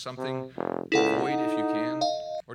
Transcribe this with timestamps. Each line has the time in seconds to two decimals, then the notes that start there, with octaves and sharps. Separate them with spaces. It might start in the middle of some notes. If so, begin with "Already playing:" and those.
0.18 C3
0.56 F1
0.92 C#2 E4 A4 F#5
1.29 D#4
2.01 D#5 F5